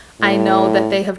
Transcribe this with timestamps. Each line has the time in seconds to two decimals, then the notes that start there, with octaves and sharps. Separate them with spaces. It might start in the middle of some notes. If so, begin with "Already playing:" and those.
0.21 A2